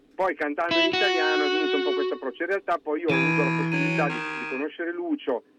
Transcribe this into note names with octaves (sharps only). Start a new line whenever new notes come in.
E4
F#4
B2 E3 G#6 D7 D#7
F#3 D#7
D#3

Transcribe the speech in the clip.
Poi cantando in italiano è venuto un po' questo approccio. In realtà poi io ho avuto la possibilità di, di conoscere Lucio,